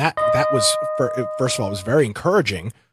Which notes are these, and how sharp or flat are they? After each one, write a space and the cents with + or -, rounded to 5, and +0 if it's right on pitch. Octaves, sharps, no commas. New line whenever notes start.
D#5 -15 C6 -45